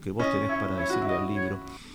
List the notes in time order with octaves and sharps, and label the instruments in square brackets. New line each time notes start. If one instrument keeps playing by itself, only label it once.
[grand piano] C#4 [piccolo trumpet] D#5
[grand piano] E4 [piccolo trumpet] C#5
[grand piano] E4 [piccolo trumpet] C#5
[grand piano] F#4
E4
[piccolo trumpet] D#5
C#5